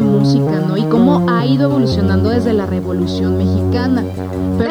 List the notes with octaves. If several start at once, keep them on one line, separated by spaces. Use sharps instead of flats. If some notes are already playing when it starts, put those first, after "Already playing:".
Already playing: C#3
D#3
D#3
F#3
F3
C#3
C3
F2
F#2
F#2
F#2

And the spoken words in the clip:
música, ¿no? Y cómo ha ido evolucionando desde la Revolución Mexicana. Pero